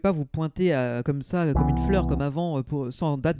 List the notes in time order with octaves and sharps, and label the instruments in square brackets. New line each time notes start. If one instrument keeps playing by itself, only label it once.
[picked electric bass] C2 E3 B3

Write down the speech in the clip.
pas vous pointer à- comme ça, comme une fleur, comme avant, euh, pour, sans date